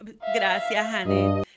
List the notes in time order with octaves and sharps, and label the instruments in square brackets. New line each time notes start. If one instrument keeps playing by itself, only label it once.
[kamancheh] E5 F5
[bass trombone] G2 [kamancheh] D#5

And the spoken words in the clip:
Gracias, Janet.